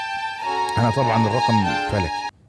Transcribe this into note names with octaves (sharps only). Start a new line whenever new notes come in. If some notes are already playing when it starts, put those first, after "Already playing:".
Already playing: G5 A5
C#4 F#4 A4 G#5 A#5
A3 D4 F#4 A4
G#5 A#5
D4 F4 G#4 G5 A5
G#5 A#5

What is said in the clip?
أنا طبعا الرقم فلكي